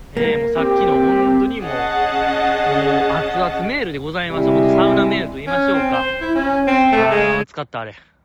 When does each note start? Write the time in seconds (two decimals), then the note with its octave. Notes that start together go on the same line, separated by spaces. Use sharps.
0.17 A#3
0.56 C4 G4
1.60 C#4 G#4 D#5 F#5 A5
4.28 C3 G3 G#3 E4
5.47 C#4
5.74 C4
5.93 C5
6.21 E4
6.35 C#4
6.67 C4
6.92 A3
7.11 G#3